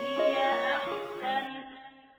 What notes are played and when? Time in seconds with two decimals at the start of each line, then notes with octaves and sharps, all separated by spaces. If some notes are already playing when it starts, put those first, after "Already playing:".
Already playing: C#5
0.16 C#4 F4 G#4 D#5
0.52 A#3
0.86 F4 G#4
1.22 G#3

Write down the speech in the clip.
هي أحسن.